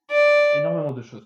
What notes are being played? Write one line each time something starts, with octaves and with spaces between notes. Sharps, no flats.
D5